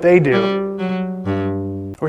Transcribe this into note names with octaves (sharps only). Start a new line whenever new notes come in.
G3
F#3
G2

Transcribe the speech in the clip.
they do, we're